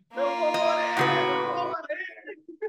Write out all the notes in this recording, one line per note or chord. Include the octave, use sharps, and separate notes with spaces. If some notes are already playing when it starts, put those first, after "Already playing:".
A#3 F4
D#5
A2 C#3 F#4 B4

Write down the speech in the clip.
Eu vou morrer! Eu vou morrer!